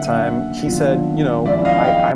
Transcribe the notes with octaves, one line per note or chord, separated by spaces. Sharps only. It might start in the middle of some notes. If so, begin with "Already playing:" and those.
Already playing: D3 F#3 A#3 C#4 E5 F#5
D#3 F#3 B3 D4 F4
F3 G#3 C#4 E4 D5 E5
D#5 F5
F5 G5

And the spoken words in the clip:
time, he said, you know, I, I